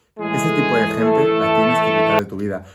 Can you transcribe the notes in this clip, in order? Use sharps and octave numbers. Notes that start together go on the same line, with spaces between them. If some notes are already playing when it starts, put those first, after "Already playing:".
A2 E3 G#3 A3 G#4
A3 A4